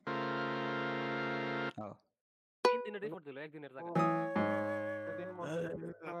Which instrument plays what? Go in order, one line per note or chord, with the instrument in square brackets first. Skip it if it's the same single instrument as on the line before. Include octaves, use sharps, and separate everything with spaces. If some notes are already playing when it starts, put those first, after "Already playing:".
[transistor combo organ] C#3 A3 F4 A#4 C5
[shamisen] B4
[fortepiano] E3 D#6 [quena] C#5
[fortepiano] G#2